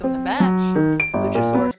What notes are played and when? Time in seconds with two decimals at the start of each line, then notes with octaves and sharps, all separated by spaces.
0.03 C4
0.40 F#3
0.76 D#3
1.00 D7
1.14 G1
1.35 A#2
1.55 B3